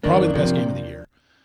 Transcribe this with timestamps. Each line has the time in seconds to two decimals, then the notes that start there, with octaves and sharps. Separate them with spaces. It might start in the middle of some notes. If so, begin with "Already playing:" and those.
0.03 F2 D#3 A#3 D4
0.34 C3 F3 A#3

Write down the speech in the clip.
Probably the best game of the year.